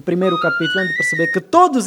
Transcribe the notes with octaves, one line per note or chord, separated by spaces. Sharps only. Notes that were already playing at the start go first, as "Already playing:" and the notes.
D#6
F6
F#6
A#6
B6
A#6